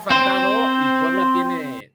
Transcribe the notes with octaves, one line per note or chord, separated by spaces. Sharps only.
C4 C5